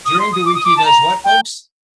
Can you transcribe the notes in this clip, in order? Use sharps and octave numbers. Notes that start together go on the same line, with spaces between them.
D#6
C6
D#6
D6
D#6
D6
A5
A#5
G5